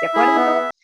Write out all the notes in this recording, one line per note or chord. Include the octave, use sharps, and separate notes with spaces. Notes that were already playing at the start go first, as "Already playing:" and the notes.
Already playing: E5
E4 G#4
B3